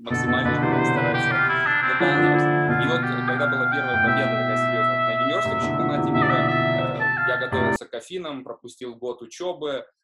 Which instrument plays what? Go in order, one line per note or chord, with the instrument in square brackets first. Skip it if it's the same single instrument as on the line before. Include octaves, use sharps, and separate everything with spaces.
[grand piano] B2 D3 [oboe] A4
[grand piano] B2 [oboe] A4
[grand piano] B2 D3 [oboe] B4
[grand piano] C3 E3 [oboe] C5
[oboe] B4
C5
B4
G4
F4
E4
D4
C4
[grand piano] D3 F3 [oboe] D4
[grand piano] D3 F3
[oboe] E4
[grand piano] B2 [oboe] F4
[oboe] G4
G5
F5
G5
[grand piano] A2
[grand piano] B2 [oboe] E5
[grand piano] A2 C3
B2 D3
D3 F3
C3 E3
[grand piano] B2 D3 [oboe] E5
[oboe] D5
E5
E5
A5
F5
[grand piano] A2 C3 [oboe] D5